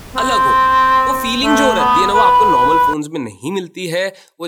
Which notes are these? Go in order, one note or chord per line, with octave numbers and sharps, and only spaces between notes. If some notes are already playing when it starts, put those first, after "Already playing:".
C4
A3
B3
B4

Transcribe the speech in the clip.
अलग हो। वो फीलिंग जो रहती है ना वो आपको नॉर्मल फोन्स में नहीं मिलती है। वो